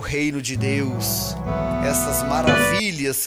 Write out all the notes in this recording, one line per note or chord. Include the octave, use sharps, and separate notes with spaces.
F#2 A2 F#3 G#3
C2 E3 F#3
G#1 B2 A3 B3
B1
G#2 B4 D5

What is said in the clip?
reino de Deus, essas maravilhas